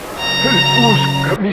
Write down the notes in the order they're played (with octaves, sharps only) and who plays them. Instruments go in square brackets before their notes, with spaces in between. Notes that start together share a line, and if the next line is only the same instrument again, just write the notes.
[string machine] C#3 F#3 [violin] A#5